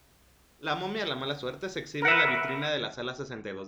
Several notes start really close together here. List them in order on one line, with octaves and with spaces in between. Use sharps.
A#4 F#5 E5 B4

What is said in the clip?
La momia de la mala suerte se exhibe en la vitrina de la sala 62